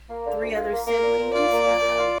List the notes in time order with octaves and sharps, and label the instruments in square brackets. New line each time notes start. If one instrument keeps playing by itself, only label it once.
[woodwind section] A#3
D3
D2
F4
A#3
[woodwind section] A#3 [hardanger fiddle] A#4
[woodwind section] A#2
A#2
[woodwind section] F4 [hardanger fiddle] D5
[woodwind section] A#3
A#2
A#2
F4